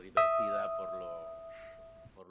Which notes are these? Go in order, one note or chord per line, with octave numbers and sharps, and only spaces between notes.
E5 D#6